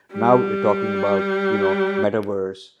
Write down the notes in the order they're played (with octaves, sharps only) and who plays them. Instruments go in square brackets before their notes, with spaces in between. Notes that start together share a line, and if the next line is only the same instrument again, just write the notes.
[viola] G3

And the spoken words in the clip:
Now we're talking about you know metaverse